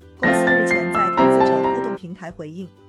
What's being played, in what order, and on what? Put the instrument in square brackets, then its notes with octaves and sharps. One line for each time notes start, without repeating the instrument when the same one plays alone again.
[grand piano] F3 A3 C4 F4 [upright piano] A#6
[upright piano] A6
C7
E6
[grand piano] C3 G3 C4 E4 [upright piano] A#5
[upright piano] A5
A#5